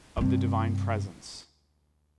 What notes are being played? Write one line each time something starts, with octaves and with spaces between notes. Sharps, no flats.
G2 C3